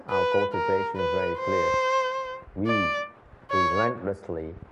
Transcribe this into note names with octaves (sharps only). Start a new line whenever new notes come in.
B4
A#4
B4
C5
D5
C#5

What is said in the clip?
our cultivation is very clear. We relentlessly